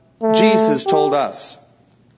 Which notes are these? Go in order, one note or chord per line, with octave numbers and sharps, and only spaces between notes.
A3
G4